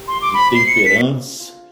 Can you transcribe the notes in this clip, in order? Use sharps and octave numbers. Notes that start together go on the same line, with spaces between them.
C6
D6
B5
C7
C#7
B6